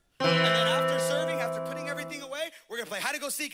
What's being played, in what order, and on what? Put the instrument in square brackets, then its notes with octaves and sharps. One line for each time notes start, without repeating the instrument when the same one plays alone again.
[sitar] E3 C4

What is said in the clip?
and then after serving, after putting everything away, we're gonna play hide and go seek